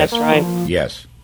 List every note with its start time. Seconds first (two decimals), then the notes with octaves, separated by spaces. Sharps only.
0.12 A#3
0.32 E3
0.37 F3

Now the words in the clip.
that's right. Yes,